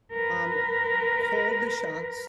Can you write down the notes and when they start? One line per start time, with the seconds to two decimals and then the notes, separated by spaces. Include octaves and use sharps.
0.12 A#4 B4